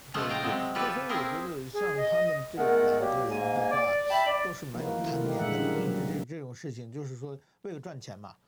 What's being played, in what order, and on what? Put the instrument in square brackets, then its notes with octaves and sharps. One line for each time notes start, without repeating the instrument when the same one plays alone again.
[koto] C#3 F3 G#3 A3 F4 F#5
F5 G5 A#5
C3 F#3 G#3 C4
F4 G4 A4 B4 C#5 D5
C4 E4 G#4 A#4 C5
[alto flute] G#4
D#5
[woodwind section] D#3 G#3 A3 B3 A#4 F#5
F#3 G3 A#3 G4
G#2 A#3 G#5
D5
E5 G5 A5 B5
D5
[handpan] E3 F3 A#3 D#4 F#4 B4
D#3 E3 A3 E4 F4
G3 A3 A#3 D#4 G4
A#2 D3 E3 G#3 E5 F#5
F3 G3 C#4 D4 A#4
F#3